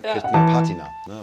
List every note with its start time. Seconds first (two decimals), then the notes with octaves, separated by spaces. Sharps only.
0.24 F#5
0.34 E3 A5